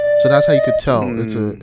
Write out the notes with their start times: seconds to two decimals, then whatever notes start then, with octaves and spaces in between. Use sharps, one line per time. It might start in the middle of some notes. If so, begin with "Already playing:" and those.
Already playing: D5
0.56 D#5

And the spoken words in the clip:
So that's how you could tell it's a Mm.